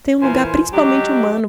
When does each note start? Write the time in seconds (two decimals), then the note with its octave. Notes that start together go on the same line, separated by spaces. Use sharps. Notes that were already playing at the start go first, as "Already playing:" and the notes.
0.22 A#2 E3 C5 G#5 C6
0.73 F#3 G#3 D4 G4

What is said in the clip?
tem um lugar principalmente humano,